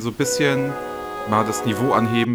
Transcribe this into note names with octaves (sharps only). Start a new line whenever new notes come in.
G#2 F#3 B3 B4
G#4
G#2 F#3 B3
F#4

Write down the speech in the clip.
so ein bisschen mal das Niveau anheben,